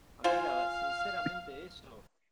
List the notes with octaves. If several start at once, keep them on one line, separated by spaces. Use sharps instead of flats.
F4 C5 F5 G#5